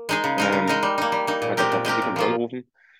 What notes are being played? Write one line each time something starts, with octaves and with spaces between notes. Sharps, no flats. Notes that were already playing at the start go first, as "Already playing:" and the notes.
Already playing: A#3
G#3 D#4 G#4
C#3
G#3 D#4 A#4
C#3
G#3 D#4 A#4
G3
A#3 D#4
G3
A#3 D#4
A#2
G#3 C4 G4 A#4
A#2
G#3 C4 G4 A#4
A#2
F3 A#3 F4